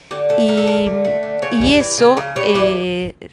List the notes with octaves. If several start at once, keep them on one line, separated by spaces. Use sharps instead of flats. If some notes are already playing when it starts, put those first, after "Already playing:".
D3 G4
A3 A4
D3 A#4
A4
A3 A#4
D3
A3
D3
C#3 C#5
G3
E3
C#3
C#3 A#4
G3 C#5
E3 D4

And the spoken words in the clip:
y, eso eh,